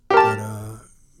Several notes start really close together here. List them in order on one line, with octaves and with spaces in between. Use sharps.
G4 A#4 A5